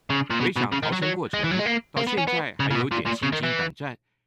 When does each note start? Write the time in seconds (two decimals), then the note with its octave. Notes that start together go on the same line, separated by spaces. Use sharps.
0.10 C#3
0.30 A#2
0.40 B2
0.56 B2
0.72 C#3
0.83 D#3
0.92 F#3
1.03 F#3
1.34 G#3
1.44 E3
1.51 F#3
1.59 G#3
1.66 A#3
1.97 A#3
2.07 B3
2.18 C#4
2.28 B3
2.60 C#3
2.71 C#3
2.75 B2
2.91 A#2
3.06 A#2
3.23 C#3
3.33 D#3
3.44 E3